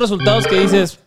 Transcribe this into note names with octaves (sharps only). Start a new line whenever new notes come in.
C3 G5 C#6 G6
A4 A#4 D#5 G5 C6 G6
G3 A3 C#4 G4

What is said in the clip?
resultados que dices,